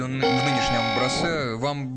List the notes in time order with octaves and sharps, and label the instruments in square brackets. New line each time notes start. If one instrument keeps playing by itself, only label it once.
[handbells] C4 A#4 [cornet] C#4 [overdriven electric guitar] F#5 G5